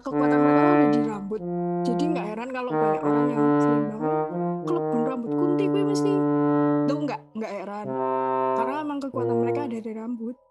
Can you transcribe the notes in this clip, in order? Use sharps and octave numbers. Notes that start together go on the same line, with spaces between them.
D3
F3
D#3
D3
D3
D#3
F3
D#3
D3
C3
A#2